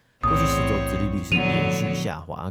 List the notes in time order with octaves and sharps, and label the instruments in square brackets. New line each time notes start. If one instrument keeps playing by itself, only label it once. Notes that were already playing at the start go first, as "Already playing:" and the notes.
[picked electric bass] B1 A2 [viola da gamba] E2 C4 C#5 [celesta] D#6
[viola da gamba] A2 D3 F#3 [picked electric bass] F3 B3 [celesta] D#7 F7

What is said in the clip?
过去四周殖利率是连续下滑。